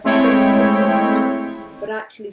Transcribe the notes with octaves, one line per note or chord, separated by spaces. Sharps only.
G#3 A3 C4 E4 C#5 G5